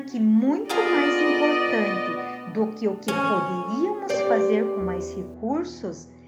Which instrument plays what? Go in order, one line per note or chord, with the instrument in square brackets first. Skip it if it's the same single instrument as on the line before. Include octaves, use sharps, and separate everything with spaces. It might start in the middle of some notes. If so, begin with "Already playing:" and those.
[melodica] B3 [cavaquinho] F4 G#4 A#5 [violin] D5 D#5
[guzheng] C#4
[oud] G4 C5 D5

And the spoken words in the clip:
que muito mais importante do que o que poderíamos fazer com mais recursos